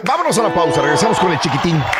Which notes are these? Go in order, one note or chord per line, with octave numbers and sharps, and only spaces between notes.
E4 B4 F#5 A5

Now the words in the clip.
Vámonos a la pausa, regresamos con el chiquitín.